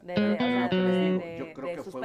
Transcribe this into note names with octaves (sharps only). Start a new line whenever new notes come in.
G#3
B3
F#3